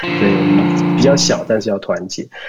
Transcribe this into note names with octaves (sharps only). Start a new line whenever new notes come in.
D3 F3